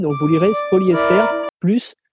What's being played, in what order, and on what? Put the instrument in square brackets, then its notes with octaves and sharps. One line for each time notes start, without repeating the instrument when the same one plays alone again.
[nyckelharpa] D6
[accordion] D5
[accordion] E4 A#4 [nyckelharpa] D5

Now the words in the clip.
Donc, vous lirez polyester plus